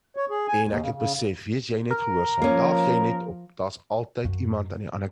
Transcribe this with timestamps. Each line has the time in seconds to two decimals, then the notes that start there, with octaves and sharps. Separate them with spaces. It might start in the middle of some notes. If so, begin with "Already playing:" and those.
0.17 C#5
0.30 G#4
0.48 G#5
0.65 D#2
0.80 C#3
0.94 C#3
1.90 A#4
2.42 F3 A#3 C#4
4.25 F#2